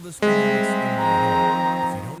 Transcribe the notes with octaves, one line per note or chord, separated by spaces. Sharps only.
G3 G#3 C4 E5
D#3 F3 A#5